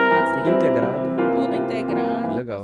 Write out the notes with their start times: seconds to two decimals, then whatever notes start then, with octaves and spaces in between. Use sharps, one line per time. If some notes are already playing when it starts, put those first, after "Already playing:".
Already playing: G3 C4 E4 A#4
0.11 E3
0.46 G3 C4 E4
0.82 C3
1.18 E3 A#3 F4
1.53 C3
1.88 E3 A#3 F4
2.24 E3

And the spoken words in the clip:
armazém Tudo integrado. tudo integrado Que legal.